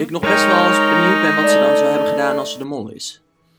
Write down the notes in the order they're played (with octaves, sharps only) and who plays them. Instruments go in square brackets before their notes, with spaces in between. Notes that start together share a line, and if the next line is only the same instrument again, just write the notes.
[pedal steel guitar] G#3 G5 [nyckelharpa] D#4 [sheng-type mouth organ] A#4 C#5 A#5
[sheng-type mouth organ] A3 [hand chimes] D5